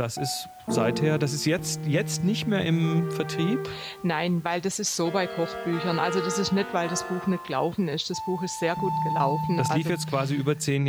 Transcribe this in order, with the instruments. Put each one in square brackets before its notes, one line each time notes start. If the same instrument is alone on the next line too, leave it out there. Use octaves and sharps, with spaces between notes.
[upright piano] F#5
A#2 F3 A3
[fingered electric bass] D#3
[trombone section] G4
[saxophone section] G3 A#3 E5
A#3 D4 G#4 A#4
F#3 G#3 A#3 B3
D#3 F3 G3 F4 F#4 E5
[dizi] A5
[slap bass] D#3 F#3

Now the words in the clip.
das ist seither, das ist jetzt, jetzt nicht mehr im Vertrieb? Nein, weil das ist so bei Kochbüchern. Also das ist nicht, weil das Buch nicht gelaufen ist. Das Buch ist sehr gut gelaufen. Das lief also jetzt quasi über zehn